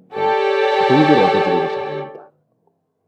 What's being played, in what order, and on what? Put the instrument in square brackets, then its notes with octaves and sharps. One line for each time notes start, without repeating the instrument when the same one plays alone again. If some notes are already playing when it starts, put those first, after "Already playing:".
[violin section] G4 A4 C#5 D5 G5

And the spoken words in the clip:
그냥 자동적으로 얻어지는 것이 아닙니다.